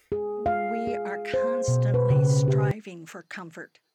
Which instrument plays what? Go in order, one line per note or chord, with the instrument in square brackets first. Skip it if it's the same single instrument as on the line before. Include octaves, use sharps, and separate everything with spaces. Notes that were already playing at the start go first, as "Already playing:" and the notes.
[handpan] G#4
F5
G#4
C5
B2
B4
C#3
G4